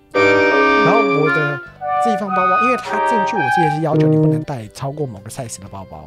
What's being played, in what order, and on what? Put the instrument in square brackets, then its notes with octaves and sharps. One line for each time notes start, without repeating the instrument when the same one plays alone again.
[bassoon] G2 [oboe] D#4 [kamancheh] D6
[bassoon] C#3 [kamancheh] D6
[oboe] F4
[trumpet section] D5 F#5
F#5 D#6
D#4 G4 G#4 C#5 G5 A#5
G5 G#5
[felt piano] D#3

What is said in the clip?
哦，然后我的。寄放包包，因为他进去，我记得是要求你不能带超过某个 size 的包包。